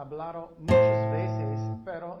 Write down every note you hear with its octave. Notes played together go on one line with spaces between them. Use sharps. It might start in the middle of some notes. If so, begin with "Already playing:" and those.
A2 C5